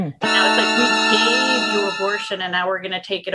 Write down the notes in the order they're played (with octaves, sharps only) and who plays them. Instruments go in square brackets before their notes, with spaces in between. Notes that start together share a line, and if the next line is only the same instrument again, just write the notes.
[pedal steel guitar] A3 D#4 F#4 [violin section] A5 E6 F6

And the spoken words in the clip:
You know, it's like we gave you abortion and now we're going to take it